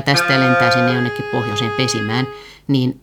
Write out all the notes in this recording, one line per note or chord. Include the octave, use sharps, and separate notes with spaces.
F3
G#4